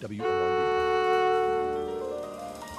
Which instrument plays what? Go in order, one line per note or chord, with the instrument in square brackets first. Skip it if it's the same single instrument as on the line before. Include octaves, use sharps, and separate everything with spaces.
[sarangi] F#4 [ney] A4